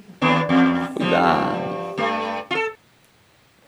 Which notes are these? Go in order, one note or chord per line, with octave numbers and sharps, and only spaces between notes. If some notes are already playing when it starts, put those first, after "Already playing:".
D#2 B3 D4
E2
F3 G3
G2 F3
G2 A3
F4 A4